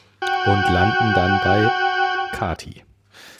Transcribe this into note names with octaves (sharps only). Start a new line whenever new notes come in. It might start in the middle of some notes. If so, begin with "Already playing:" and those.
F#4 G5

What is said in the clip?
und landen dann bei Kati.